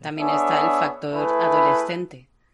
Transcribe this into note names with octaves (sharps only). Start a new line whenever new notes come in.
B3 D4 G#4 C#5 E5
A3 E4 G#4 B4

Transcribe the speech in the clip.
También está el factor adolescente.